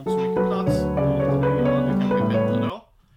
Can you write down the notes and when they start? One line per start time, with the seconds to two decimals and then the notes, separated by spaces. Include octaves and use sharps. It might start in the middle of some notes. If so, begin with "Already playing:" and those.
0.06 F#3 A4
0.36 F#3 B4
0.66 D2 C#5
0.97 C#3 D5
1.20 C#5
1.28 C#3
1.43 B4
1.58 B3
1.65 C#5
1.89 G3
2.11 B4
2.19 A2
2.34 C#5
2.49 B3